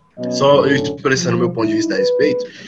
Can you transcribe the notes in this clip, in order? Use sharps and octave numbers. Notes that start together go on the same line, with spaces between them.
B2 F#3 B3 C#4 D#5
F#2 A2 D3 C#4 A4
F3
D#4 E4
B4